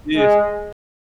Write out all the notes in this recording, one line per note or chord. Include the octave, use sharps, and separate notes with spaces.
G#3